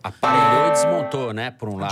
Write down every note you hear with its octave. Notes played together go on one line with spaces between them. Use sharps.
A3 C4 D5